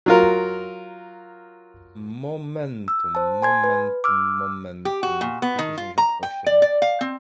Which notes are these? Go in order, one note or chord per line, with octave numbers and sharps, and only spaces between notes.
F#3 F4 A#4
E6
C5 A5
G#5 C6 G#6
B4
D6 E6 F6
G4
F#4
A#2
B3
D#3
F4
A#5
G5
D5
D5
F5
C4